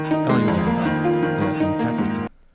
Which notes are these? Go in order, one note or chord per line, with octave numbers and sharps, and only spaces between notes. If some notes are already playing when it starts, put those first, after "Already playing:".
Already playing: D#3
D#4
G#3
F2
A#3
D#3
F4
D#3
D#3
D#4
A#3
G#2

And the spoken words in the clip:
刚刚有讲到 的 integrity、